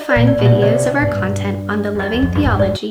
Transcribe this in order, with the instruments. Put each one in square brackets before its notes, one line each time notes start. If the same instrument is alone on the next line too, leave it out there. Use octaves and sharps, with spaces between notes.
[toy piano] D5
[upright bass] A#2
[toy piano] D5
[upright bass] B2
[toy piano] E5
[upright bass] C3 [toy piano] D5
[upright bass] B2
G#2
G2
F2
[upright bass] F#2 [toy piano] D#5
[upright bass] E2
F2
G2
G#2
[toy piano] D5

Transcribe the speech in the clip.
find videos of our content on the Loving Theology